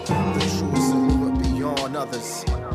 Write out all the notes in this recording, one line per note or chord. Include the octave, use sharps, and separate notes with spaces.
C#2 F#2 D#3 G3 A5
C4 C#4 G#4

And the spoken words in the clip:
The truest of movement beyond others.